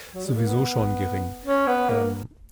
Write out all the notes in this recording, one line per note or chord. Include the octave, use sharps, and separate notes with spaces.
F#3
G3
A#3
B3
C#4
B3
A#3